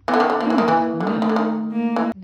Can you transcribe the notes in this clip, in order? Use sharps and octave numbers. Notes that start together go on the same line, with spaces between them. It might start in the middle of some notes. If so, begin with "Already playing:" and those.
E3 B3
D3
D#3
D3
F3 A#3
E3
D#3
E3
D3
D#3 A3
D#3
D3
D#3
A#3
E3